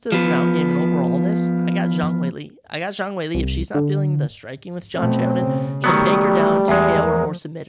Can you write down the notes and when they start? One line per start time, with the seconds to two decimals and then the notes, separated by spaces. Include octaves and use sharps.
0.12 F3 B3
3.35 C2
3.75 D3
4.96 B2 A3 C4
5.38 C#3
5.84 D#3 F#3 G3 A3 B3
6.68 E2 G#3
7.03 F3 A#4